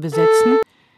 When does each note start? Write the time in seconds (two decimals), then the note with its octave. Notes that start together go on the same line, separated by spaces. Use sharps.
0.15 A4